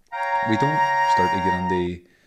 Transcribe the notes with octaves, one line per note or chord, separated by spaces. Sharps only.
C#5 F5 G5 A#5